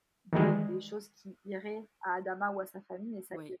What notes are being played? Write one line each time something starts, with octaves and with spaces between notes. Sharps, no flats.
D#3 E3 G3 G#3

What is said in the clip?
des, des choses qui iraient à Adama ou à sa famille, mais ça Oui.